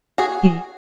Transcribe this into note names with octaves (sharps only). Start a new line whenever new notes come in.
F#4 G#4